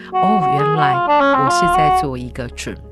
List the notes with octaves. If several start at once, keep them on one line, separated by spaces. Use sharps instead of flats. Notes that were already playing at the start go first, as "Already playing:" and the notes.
F#4
F#4
G#4
F#4
F4
D4
C#4
C4
F4
F#4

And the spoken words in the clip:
哦，原来我是在做一个准